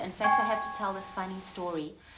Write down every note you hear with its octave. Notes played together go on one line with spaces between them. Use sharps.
G5 G#5 C#6 G#6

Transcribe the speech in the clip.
In fact, I have to tell this funny story